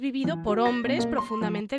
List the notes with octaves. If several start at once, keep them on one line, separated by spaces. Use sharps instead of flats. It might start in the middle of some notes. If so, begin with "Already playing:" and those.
E3
F#4
A#6
B2
A#3
C6
F3